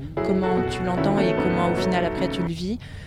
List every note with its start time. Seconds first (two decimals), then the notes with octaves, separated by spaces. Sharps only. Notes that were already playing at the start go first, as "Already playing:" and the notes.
0.17 F#3 E4 G#4
0.43 F#4 A4
0.57 B2
0.97 D#3 C#4 E4
1.17 A3 C#4
1.37 G#2 B3
1.57 B3
1.77 F#3 A3
2.17 C#3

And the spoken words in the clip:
comment tu l'entends et comment au final après tu le vis,